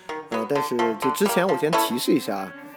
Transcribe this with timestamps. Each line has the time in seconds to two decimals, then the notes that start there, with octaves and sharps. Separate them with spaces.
0.09 D#3
0.32 F#3 B3
0.55 D3
0.79 F3 A3
1.02 D3
1.26 G3 A#3
1.49 F3
1.73 A3 C#4 E4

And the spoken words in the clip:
呃，但是就之前我先提示一下啊，